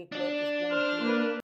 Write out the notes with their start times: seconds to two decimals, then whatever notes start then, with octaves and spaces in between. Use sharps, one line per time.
0.12 D4 D5
0.72 C5 F6
1.02 A#3 B4